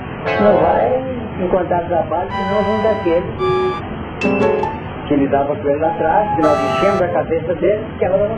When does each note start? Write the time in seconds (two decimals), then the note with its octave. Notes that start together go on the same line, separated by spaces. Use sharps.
0.25 A4 C5 C#5 E5 F#5 G#5
2.31 G5 B5
3.40 F#4 G#5 D6
4.21 G3 G#3 C4 E7
4.40 G#3 F#4 A4 C#5
4.63 A5
5.80 G#5
6.43 G4 E5 E6
7.05 A4 C5 F5